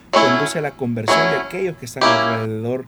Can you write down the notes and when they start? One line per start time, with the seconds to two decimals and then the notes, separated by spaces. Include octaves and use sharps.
0.13 F#3 A3 C#4 E4
1.08 F#3 A3 C#4 E4
2.01 A#3 C#4 E4 G4